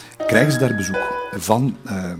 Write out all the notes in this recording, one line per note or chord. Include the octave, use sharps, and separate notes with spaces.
D#4
G#6
B4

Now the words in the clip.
krijgen ze daar bezoek van uh,